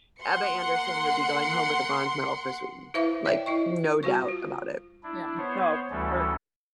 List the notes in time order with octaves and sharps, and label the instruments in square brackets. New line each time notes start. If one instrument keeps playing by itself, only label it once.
[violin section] A#3 F#5 C6 C#7
[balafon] E4 B4 C5 E5 F5 D6
C#5 D5 E5 G5
E4 D#5 C#6
G3 F#4 C5 C#6
F4
[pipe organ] D4 E4
B3 C5 C#5
D2 E3 G3 C#4 A4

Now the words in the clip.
ebba Andersson would be going home with a bronze medal for sweden. Like no doubt about it. Yeah. No for